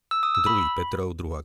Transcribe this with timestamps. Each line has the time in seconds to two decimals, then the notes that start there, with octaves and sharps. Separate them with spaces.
0.11 E6
0.23 D#6
0.35 E6
0.46 B5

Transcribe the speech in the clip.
2. Petrov, 2.